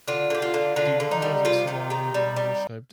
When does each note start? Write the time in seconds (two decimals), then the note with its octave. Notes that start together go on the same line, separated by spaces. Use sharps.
0.08 D3 F4
0.30 D3 G4
0.42 F4
0.54 D3
0.76 D3 F4
1.00 D3
1.11 D#4
1.22 G3
1.45 C3 F4
1.68 D#3 F4
1.90 C3 D#4
2.14 G3
2.36 G3